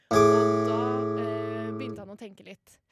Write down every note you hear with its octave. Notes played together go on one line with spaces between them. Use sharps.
A2 G#4 D6